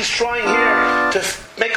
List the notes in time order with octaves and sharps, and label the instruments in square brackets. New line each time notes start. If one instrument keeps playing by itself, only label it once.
[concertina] B3 D4 F4 D5 A5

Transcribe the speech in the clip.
is trying here to make